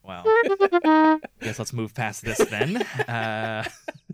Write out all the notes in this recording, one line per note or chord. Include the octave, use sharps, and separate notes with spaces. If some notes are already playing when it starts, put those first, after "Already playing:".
A4
A#4
G4
G4
F4
D#4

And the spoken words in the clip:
Well, I guess let's move past this then. Uh,